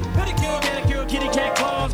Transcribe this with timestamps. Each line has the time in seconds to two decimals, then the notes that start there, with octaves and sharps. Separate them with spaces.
0.01 G#2 A#4
0.17 F3
0.33 F3
0.49 F2 D5
0.66 D#3
0.82 D#3
0.98 A#2
1.14 F3 C5
1.28 A#2 D5
1.37 D#5
1.47 F3 F5
1.62 D3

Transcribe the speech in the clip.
Pedicure, manicure, kitty cat claws.